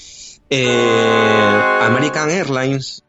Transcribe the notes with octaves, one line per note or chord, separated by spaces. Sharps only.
G#3 C4 F#4 G#4